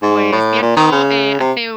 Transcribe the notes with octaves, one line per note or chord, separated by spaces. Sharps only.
G#2
A2
A#2
D#3
C#3
C3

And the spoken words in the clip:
Pues cierto, eh, hace